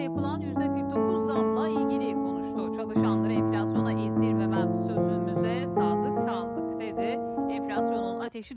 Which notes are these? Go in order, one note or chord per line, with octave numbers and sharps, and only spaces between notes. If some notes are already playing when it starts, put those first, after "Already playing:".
Already playing: E3
G2
C#4
A3
A3
C#4
C#4
A3
A2
A2
A2
A2
F3
F3
F3
G#3
A#3
E4
A#3
C#4
A#3